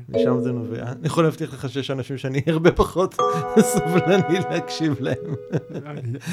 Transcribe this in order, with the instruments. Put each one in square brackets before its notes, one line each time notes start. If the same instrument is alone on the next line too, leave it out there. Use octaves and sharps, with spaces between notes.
[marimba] B3 A4 A#4 C#5 E5
[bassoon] B3 [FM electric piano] G#4 B4 [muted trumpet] F#5 [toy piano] D6